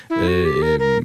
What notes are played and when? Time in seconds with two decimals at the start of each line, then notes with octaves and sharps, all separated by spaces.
0.10 E4
0.28 F#4
0.45 G4
0.62 A#4
0.79 A#4